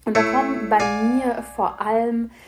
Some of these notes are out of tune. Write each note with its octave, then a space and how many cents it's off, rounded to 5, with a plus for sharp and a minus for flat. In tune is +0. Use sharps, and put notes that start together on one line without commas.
A3 +0 E4 +20 C#5 +0
D5 +0 F5 +25 G#5 +0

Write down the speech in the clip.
Und da kommen bei mir vor allem